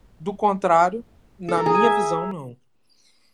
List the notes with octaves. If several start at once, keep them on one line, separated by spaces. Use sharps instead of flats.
A4
A#4
G#4
G#5
E5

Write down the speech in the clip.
Do contrário, na minha visão, não.